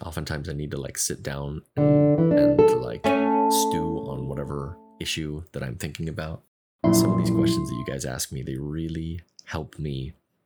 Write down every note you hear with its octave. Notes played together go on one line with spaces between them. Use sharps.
D3
E3
D4
A4
A3 C#4
A#1 F#2 A#2 E4 C6